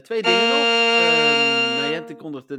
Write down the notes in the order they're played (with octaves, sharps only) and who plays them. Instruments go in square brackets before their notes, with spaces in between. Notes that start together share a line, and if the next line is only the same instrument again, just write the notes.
[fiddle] A#3 F6